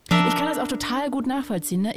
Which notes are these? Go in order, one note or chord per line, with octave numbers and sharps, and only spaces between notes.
F3 D4 A#4 E5